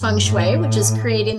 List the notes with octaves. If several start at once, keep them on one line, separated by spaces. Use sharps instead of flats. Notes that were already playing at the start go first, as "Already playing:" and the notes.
Already playing: G2
A2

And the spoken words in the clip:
feng shui, which is creating